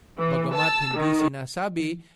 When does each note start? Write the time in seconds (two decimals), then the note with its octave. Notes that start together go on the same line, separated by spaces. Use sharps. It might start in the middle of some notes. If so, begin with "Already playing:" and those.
0.18 E3
0.54 A5 E6
0.95 D#3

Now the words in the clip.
Bagamat hindi sinasabi